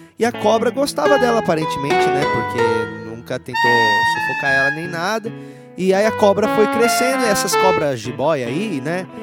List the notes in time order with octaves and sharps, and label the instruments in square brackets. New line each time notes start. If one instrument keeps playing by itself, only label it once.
[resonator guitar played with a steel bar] G#4
B4
F#4
B4
A#4
[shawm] A#5
A5
G#5
[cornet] B4
C#4
F5
C4
A4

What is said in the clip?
E a cobra gostava dela, aparentemente, né? Porque nunca tentou sufocar ela nem nada. E aí a cobra foi crescendo, e essas cobras de boia aí, né?